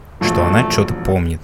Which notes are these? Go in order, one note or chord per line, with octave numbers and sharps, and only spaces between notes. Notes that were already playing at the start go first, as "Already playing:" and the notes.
E1 A#1 A3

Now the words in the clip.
что она что-то помнит.